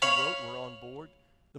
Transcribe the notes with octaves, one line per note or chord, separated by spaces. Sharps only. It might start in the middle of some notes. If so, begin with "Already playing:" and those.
C#5 F5 B5